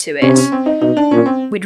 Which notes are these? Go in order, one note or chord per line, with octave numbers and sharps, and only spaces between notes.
C3 C#4
C#4
C4
D#4
B2 D#4
D4
A#2 C#4
C4